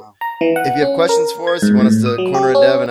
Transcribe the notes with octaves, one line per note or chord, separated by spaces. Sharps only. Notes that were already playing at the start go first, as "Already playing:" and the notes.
A#5
E3
F#5
C#4
A#4
G#6
G#2
A2
D#6
F#3
G4
C#4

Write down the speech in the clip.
Wow. if you have questions for us, you want us to corner a dev and